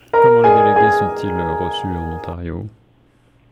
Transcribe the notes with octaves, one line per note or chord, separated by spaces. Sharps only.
A#4 A#5
G#4 G#5
G#4 G#5